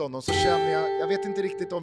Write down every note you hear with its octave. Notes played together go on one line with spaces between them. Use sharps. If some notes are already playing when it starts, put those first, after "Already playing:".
G4 A4